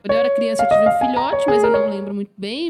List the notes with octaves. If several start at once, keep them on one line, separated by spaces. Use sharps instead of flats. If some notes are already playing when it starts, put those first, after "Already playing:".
C#5
F5
D#5
F5
G#5
A#5
C#5
G#4
A#4
C#5